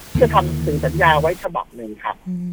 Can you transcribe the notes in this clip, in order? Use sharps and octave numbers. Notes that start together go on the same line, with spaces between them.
D#2 D3 E3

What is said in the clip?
จะทำหนังสือสัญญาไว้ฉบับหนึ่งครับอื